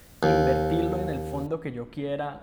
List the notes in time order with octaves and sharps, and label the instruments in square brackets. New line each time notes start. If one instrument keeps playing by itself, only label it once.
[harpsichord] D#2